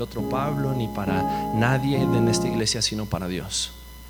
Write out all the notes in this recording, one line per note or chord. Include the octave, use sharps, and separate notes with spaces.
A#2 G#3 C#4 G#4
D#3 G#3 C#4 G#4
A#2 F3 G#3 C#4 F4